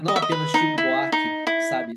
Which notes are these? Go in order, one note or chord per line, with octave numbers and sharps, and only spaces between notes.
D#5
E5
D#5
B4
D#4
E4
D#4
E4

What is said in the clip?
não apenas Chico Buarque sabe